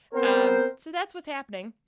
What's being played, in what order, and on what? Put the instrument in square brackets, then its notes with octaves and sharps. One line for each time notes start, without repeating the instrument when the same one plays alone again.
[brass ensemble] B3 C4 A#4 C5